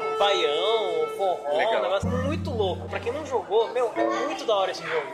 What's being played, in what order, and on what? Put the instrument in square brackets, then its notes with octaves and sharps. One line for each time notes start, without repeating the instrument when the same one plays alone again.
[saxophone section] A4
[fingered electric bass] F#2 F3 F#3 G#3
[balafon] E4 A4 C#5 D5 F5